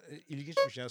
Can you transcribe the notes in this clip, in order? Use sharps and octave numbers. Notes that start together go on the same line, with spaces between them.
C#5